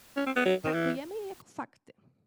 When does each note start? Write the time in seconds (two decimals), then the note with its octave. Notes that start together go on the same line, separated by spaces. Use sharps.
0.17 C#4
0.26 C4
0.36 B3
0.45 F#3
0.64 D#3
0.74 E3